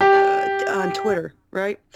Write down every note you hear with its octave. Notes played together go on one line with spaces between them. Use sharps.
G4